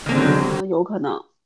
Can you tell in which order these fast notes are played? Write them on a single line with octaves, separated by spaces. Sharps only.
D#3 A#3 C4 D3 F#3